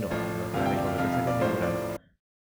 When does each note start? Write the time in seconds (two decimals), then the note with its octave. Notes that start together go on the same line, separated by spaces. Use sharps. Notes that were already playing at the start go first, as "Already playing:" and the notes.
Already playing: D5
0.11 A1 A2 F3
0.54 D2 C3 F3 F5
0.66 G5
0.76 D5
0.86 F5
0.98 F1 F2 C3 F3 F5
1.13 F5
1.27 D5
1.41 A1 A2 F3 C5
1.63 D5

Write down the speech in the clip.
No, no te da ni competencia con ningún arma.